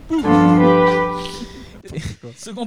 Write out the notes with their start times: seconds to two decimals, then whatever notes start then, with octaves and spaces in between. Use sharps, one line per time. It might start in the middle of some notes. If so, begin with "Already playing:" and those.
0.24 G2 F3 B3 D4 F4 A4
0.59 G4 B4